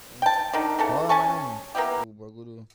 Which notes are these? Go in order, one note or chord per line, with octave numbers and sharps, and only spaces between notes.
G5 A5
D3 D#3
C#3 E3 A4
C#4 G#5 A5 C#6
A#3 B3 E4 G4